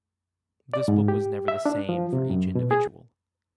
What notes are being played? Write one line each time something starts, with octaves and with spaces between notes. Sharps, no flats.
D5
G#2
G4
E5
D4
F3
C3
F#2
B2
G#4